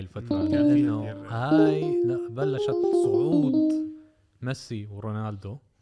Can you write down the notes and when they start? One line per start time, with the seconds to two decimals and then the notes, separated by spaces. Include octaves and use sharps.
0.31 D4
0.41 D#4
0.53 D4
1.51 D#4
1.58 G#4
1.66 G4
1.82 F4
2.42 G4
2.58 G#4
2.72 F4
2.84 G4
2.93 F4
3.04 G4
3.14 F4
3.32 D4
3.43 C4
3.54 D#4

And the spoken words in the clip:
الفترة. لأنه. هاي لا، بلشت صعود ميسي ورونالدو.